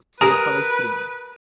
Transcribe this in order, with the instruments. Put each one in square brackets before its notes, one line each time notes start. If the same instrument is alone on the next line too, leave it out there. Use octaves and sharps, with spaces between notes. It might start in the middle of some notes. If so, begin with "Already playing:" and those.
[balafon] G4 [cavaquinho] A#4 [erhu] B4 [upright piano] D#6